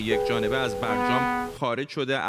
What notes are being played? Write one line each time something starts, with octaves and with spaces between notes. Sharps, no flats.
G#4 B4 G5
B3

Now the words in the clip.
یک جانبه از برجام خارج شده.